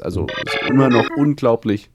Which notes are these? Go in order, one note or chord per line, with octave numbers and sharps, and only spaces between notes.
F2 G#2
C5 D#5 B5 D6
A4 C#5 F5 F#5 G#5 D6
C#3 D4 A4
C#4 F4 G#4 G#5 D#6 A#6
E4